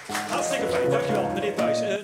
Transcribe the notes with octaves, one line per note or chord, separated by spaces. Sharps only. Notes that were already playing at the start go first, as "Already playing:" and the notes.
G#2 F#5
F3 F5
D#5
C#5
F#2 B4
B4
C#3 F3
C#5
G#2 F5
F3
C#5
A#2 D#5